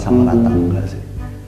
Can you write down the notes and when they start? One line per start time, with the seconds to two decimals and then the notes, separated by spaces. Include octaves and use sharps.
0.10 B2
0.32 A#2
0.54 F2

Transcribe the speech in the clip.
sama rata. Enggak sih.